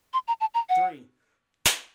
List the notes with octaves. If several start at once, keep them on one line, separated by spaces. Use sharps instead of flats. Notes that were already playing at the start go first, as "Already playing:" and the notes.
C6
A#5
A5
A#5
F#5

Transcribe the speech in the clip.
Three.